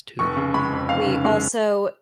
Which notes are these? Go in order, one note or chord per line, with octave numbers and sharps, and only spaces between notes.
F1 C#6
C#3
G#3 B5
F2
F1 F5
C#3
G#3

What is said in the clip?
two. We also